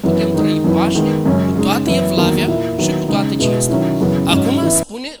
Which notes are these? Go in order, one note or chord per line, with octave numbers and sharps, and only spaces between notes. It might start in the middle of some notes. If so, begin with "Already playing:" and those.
F#2 E3 B3
D#3 G#3 D#4
F#2 E3 B3 E4
D#3 G#3 B3
F#2 C#3 G#3 C#4
C#3 G#3 D#4
F#2 E3 B3 E4
E2 D#3 F#3 A#3
A#2 A#3 E4
D#3 F#3 B3 E4
C#3 G#3 D#4
B2 G#3 B3 E4
D#3 F#3 C#4 E4
F#2 C#3 E3 B3
G#2 F#3 C#4
E3 B3 E4